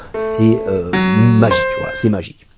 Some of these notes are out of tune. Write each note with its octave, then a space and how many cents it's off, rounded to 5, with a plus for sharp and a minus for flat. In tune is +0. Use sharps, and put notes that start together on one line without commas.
A3 +0
F#3 +15
C5 +5